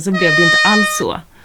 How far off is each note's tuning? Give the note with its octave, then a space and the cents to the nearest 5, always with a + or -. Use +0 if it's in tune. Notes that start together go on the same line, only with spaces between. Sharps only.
D#5 -20